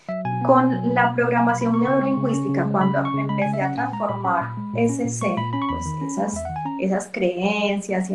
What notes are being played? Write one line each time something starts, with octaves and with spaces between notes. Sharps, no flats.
F#3 E5
B2 G#5
B3
B2
F#3
B2
B3
B2
F#3 G#5
B5
B2
B5
B3 C#6
C#3 C#6
G#3
C#3
C#4
C#3
G#3
C#3 B5
C#4
C#6
C#3
G#3 B5
G#5
C#3
E5
C#4 F#5
A#2 G#5
G#3 A#5
A#2 B5
C#4 B5
A#2
G#3
A#2
C#4
A#2
G#3 C#6
A#2 B5
C#4 B5
C#6
E2 B5
D#3
C#4
G#3
E2 E5
D#3 F#5
G#5
C#4 A#5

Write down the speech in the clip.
Con la programación neurolingüística, cuando empecé a transformar ese ser, pues esas esas creencias y